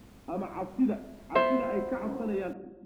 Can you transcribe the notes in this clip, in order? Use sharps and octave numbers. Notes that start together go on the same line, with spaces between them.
B3 C5 E5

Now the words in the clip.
ama cabsida cabsida ay ka cabsanayaan